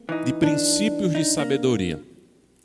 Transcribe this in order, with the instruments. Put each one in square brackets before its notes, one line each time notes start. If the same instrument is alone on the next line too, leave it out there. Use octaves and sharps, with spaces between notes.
[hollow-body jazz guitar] E3 D#4
[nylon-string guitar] D4
[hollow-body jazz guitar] D#4
A#3